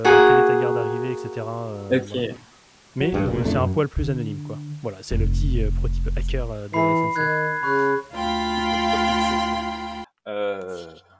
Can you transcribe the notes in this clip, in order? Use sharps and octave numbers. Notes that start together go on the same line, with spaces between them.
A#3 F#4 G#4
F#3
A1 G2
F1 A#1 A#2
A#1 F2 A3 D4
F#2
D3
F1
E3 B5 C7
D#3 F#6 G#6
C#3 B5 C#6 F#6
D2 F4 F5 G5 B5 C6